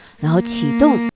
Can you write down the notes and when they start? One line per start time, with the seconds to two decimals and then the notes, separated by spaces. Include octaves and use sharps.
0.23 A#3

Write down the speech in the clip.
然后启动。